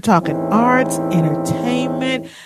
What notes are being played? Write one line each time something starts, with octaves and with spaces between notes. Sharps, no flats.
E2 A2 E3 C4 C#4 D#4